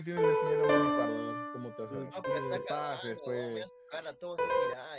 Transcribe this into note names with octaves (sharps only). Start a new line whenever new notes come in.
A4
B4
A4
C5
D4 D5
C5
B4
B4
C5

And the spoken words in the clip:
tiene la señora Moni Pardo, a ver cómo te hace. No, pero está acabando, pues. cara, todo está tirada